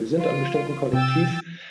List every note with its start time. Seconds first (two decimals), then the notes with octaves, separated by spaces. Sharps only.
0.21 F4
0.93 C3 G5 E6 A6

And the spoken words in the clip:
Die sind an bestimmten Kollektiv